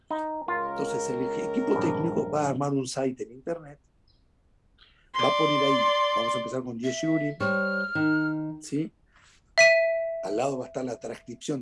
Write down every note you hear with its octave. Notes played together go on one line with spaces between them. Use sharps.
D#4
C#2 C#4 F4 A#4
A#1 G2
D5 C6
E5
G3 C5 C#5 F6
D#3
E5 B6 D#7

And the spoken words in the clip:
Entonces el equipo técnico va a armar un site en internet, va a poner ahí, vamos a empezar con 10 shiurim, ¿sí? Al lado va a estar la transcripción